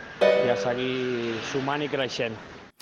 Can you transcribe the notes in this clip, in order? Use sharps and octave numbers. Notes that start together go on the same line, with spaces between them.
G3 B4 D5 D#5 F#5